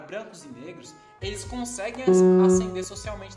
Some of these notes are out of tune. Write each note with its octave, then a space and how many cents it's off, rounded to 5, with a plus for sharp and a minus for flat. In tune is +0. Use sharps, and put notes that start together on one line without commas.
F#3 -10